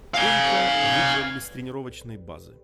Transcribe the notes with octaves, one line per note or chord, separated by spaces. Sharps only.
F5 G#5